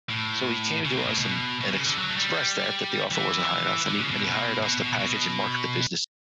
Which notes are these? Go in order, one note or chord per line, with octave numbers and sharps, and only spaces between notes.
A2
C#3
B2
A2
B2
B2
C#3
D3
F#3
A3
G3
E3
D3
C#3
B2
B2
B2
B2
B2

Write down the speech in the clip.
So he came to us and, and ex- expressed that, that the offer wasn't high enough. And he, and he hired us to package and market the business.